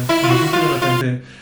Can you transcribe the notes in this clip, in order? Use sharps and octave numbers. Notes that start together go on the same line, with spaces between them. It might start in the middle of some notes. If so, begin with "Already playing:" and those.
E4
F4
F#4
F4
F4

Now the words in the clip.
no sé si de repente